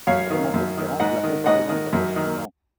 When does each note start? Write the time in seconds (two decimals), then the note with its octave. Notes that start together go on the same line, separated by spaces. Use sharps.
0.07 F#2 C#5 F5
0.30 D#3
0.54 F#2
0.77 D#3
1.00 G#2 D#5 F#5
1.23 D#3
1.46 G#2 D#5 F#5
1.69 D#3
1.93 F#2
2.16 D#3